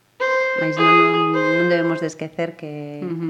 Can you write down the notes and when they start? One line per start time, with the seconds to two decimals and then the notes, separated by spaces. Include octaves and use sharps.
0.20 C5
0.76 G#4
1.33 C5